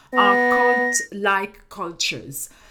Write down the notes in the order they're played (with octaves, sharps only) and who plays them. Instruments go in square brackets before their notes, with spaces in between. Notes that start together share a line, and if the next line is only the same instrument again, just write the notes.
[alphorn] B3 [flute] A#6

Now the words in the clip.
our cult like cultures.